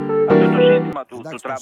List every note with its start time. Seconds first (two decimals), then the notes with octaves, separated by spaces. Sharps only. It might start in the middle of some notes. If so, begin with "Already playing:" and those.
Already playing: D3 G3 A#3
0.09 A4
0.30 E3 G3 A#3 D4 F#4 A#4
0.58 B4